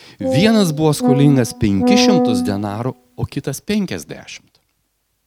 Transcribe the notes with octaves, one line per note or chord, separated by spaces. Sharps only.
C4
B3
B3